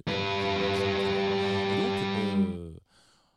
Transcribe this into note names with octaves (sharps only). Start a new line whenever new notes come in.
G3 B4